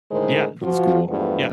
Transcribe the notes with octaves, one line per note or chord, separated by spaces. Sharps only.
A2 D3 D#3 G#3 A#4 C5
F3 F4 F#4
E2 G2 F3 G#3 A3 B3